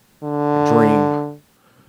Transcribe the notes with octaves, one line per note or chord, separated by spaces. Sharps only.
D3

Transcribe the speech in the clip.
a dream,